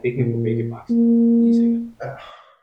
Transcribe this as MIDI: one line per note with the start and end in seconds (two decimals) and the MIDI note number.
0.19 0.70 46
0.90 1.87 58